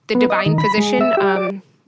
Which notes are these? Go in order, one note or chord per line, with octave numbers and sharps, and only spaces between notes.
B3
D#5
D#3
B5
G#3
E5
G4
D5